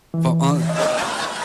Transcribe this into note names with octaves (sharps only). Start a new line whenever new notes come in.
E3
D#5